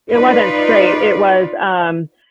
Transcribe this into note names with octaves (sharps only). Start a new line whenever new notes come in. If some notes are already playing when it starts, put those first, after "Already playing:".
D#4 F4 B4 D5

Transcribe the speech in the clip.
It wasn't straight. It was. Um,